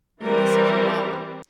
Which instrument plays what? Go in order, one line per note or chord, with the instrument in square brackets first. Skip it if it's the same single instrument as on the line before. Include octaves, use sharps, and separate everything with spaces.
[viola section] E3 G3 C4 A#4